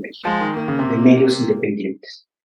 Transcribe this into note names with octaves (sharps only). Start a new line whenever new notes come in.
F3 G#3
D#3
D#3 A#3
C#3
C3